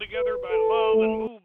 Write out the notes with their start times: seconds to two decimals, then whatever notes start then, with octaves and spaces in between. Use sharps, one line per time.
0.14 B4
0.51 A4
0.94 A3